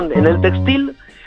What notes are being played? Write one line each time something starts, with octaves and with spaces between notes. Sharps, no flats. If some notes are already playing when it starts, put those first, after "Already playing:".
F#3
G#2
G2
F#2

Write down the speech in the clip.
En el textil